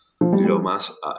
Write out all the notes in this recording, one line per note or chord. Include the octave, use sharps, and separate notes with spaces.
F3
G3
G3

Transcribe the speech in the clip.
lo más